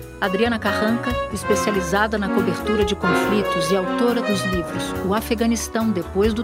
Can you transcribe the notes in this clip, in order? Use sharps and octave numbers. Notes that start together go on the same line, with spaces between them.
C#5
F#3 C#4 D#5
C#5
F3 C4 C5
F#3 A#3 C#4
G#4
D#3 F#3 C4 F4
C#5
F#3 C4
D#5
D#3 F#3 C#4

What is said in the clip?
Adriana Carranca, especializada na cobertura de conflitos e autora dos livros O Afeganistão Depois do